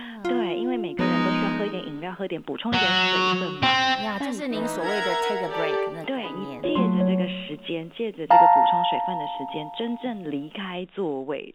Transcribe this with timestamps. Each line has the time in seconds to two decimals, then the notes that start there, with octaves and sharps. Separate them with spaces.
0.25 F4
0.99 F3 G#3 B3 D#4
2.73 F#3 F#4
3.63 C4
4.54 E3 D#4
4.83 A#4 E5 F#5 A#5 G#6
5.49 G4 A4 D5
6.23 D#4 G#4 B4
6.64 F4 C#5
6.75 F#3 A3 A#3 C6
7.01 C#5
8.30 F5 A5 A#5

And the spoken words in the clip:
对，因为每个人都需要喝一点饮料，喝点补充一点水分嘛。呀，就是您所谓的 take a break 那。对，借着这个时间，借着这个补充水分的时间，真正离开座位。